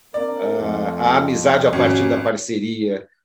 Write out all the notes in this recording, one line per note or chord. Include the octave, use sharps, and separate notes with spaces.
A#3 C4 D4 A#4 D5
F2 A3 F4
G#1 C#4 F#4